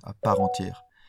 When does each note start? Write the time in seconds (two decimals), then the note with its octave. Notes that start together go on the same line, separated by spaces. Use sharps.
0.23 C#5
0.32 B4
0.40 F#5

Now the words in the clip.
à part entière.